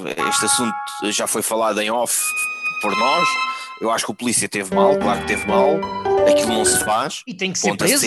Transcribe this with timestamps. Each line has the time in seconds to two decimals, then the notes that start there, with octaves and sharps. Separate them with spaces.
0.19 G#5 C#6 E6 F6
2.20 D#6
2.91 C6 E6
4.72 G3
5.01 D#2
5.30 D7
5.48 G3
5.83 B5
6.05 G4
6.18 D4
6.47 F#4
6.66 F#6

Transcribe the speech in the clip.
este assunto já foi falado em off por nós. Eu acho que o polícia teve mal, claro que teve mal aquilo não se faz, E tem que ser preso.